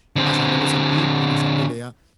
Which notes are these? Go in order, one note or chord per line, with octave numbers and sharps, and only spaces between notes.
D3 C4